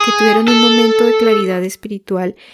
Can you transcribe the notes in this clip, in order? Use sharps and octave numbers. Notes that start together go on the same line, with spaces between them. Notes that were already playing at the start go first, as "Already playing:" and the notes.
Already playing: G#4
A4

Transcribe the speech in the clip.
Que tuvieron un momento de claridad espiritual